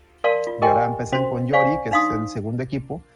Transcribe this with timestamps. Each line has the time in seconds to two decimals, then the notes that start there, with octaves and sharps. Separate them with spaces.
0.24 A#4 D5 F5 A5 C6
0.47 F4
0.62 G4 A#4 D#5 G5 G#5 C6
1.12 C#4 F#4 C5 C6
1.53 C5 D5 F5 G#5 C#6
1.91 D4 D#4 F5 C6 D#6